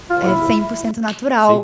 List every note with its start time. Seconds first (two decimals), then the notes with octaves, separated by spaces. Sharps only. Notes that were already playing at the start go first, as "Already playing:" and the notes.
0.10 F4
0.22 F4
0.27 E4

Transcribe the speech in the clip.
é Olha, é 100% natural.